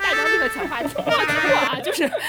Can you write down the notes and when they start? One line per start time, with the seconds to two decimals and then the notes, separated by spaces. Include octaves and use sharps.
0.01 G4
0.13 A4
0.25 A4
1.10 A#4
1.18 D#4
1.27 D4
1.36 D#4
1.45 D4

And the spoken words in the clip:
大娘立刻抢话，听过听过啊，就是